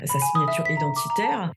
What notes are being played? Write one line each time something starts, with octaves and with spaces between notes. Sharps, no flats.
B5
G#5
D#6
E5
B6
A#5
D6
A#5
A5